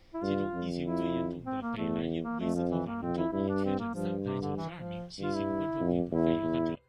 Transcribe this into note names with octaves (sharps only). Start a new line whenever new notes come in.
E4
G2 F4
F2
E4
C4
A#3
E2 A3
A#3
F2 A3
F3
E3
A#3
F2 C4
E4
G2 E4
D4
C4
A#3
G2 F3
C3
D3
E3
F3
G2 F4
E4
F2
E2 E4
E2